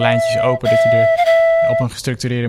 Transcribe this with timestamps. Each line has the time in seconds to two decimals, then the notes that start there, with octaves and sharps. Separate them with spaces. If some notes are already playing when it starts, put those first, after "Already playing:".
Already playing: E5
0.65 E5
1.17 F5
1.25 E5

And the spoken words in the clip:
lijntjes open dat je er op een gestructureerde